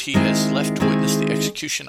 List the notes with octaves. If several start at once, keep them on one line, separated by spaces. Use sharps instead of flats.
D#3 G#3 C4 E4 G#4
D#3 G#3 C4 E4 G#4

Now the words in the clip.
he has left to witness the execution